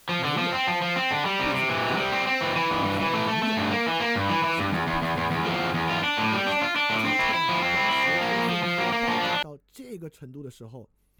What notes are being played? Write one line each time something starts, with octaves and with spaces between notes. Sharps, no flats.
F3
D3
F3
C4
F3
F3
C4
D3
G3
C3
C3
E3
C3
G3
C4
C4
E3
E3
G2
E3
E3
A3
A3
A3
G2
A#3
E3
A#3
G2
E3
E3
G2
E2
E2
E2
E2
E2
F3
E2
E2
F4
D4
A2
G3
D4
F4
D4
A2
C4
E4
E4
F3
C4
E4
C4
F3
A#3
F3
F3
F3
A#3
A#3
F3
D4